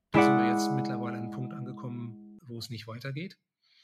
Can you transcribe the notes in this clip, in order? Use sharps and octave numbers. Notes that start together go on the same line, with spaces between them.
G#3 E4 D5 F#5